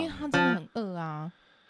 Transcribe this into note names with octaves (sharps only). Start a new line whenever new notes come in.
F3